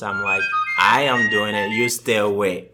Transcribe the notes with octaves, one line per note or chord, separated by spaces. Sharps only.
F6
D#7
G6
D#6
C7
A5
F7
A#6
F7
A5
C7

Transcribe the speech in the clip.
I'm like, I am doing it. You stay away.